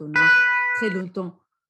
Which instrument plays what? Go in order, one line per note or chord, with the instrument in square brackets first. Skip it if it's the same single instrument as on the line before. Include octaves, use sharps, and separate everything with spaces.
[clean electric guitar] B4